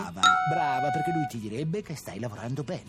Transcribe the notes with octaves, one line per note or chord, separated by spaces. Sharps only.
F#5 E6 F6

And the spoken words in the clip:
Brava, brava, perché lui ti direbbe che stai lavorando bene.